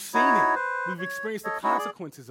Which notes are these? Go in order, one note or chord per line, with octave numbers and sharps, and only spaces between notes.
D#4 E4 F#4 C#5
B4 C5
C#5
A4 C#5 D#5
C#4 D#4 E4 F#4
G#4 D5